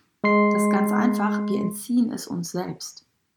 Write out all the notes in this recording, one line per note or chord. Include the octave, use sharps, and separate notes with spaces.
G#3 C6 C7